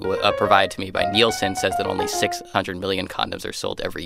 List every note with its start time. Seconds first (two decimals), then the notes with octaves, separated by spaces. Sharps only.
0.04 A#4
0.17 C5
0.30 C#5
0.44 D#5
0.95 D#5
1.00 F5
1.14 F#5
1.29 F#5
1.43 F#5
1.57 F#5
1.71 F5
1.85 A#4
1.99 G#4
2.13 F4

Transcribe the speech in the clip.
uh, provided to me by Nielsen says that only 600 million condoms are sold every